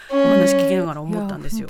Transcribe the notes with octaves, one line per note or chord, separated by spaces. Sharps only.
C#4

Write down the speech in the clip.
お話聞きながら思ったんですよ。